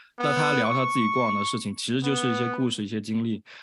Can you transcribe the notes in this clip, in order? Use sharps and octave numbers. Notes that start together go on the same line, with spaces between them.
B3
C#6
B3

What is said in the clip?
那他聊他自己过往的事情，其实就是一些故事、一些经历，